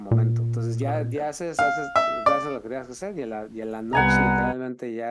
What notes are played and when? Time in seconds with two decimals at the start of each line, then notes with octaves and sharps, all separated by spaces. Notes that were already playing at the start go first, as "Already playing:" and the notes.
0.11 A#2
1.59 F5
1.96 E5
2.26 D5
3.93 C2 B3 F#5 G#5 A#5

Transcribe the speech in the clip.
momento. Entonces ya, ya haces, haces, haces lo que tienes que hacer y en, la, y en la noche literalmente ya